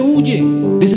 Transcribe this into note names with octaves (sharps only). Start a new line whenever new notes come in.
D3
D4
G3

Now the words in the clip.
huye de ese